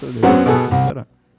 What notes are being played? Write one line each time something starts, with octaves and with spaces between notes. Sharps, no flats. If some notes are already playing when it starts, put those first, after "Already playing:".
F#2 F#3 B3 C4 B4 F#5
B2 B3 G#4 A4
C2